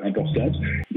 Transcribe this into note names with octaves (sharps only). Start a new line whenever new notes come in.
D#3
E2 C#3 E3
F#3
G#3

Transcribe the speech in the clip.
importantes. Il